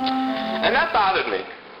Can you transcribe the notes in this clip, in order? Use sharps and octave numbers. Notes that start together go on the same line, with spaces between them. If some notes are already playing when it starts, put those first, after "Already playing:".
Already playing: C4
A3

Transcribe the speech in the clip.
And that bothered me